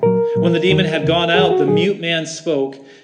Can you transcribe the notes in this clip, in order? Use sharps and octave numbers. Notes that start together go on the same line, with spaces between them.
A#2 F#3 A#4
A#2 F#3
F#2 D#3 F#3
E2 C#3 E3
F#2 E3 G#4
F#4
A#2 F#3 G#4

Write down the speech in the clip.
When the demon had gone out, the mute man spoke,